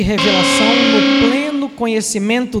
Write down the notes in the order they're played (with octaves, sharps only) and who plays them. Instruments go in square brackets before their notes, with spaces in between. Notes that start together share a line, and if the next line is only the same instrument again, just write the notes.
[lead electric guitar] C#4 C5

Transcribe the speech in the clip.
revelação no pleno conhecimento